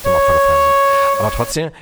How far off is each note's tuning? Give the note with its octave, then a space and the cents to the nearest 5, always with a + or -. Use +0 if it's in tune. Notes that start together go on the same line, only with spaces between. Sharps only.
C#5 +0